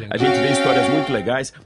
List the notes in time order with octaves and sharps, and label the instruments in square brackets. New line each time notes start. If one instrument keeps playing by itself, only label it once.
[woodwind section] G#2 C4 [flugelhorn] C#4 [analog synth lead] F#4 [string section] F5 G5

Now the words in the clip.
A gente vê histórias muito legais.